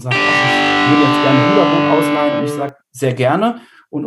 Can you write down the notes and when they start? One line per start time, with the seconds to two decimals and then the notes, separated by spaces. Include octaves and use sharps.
0.12 D3 G4